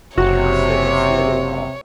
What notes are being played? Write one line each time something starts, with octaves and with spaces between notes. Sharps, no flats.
F#1 C3 F#4 C#5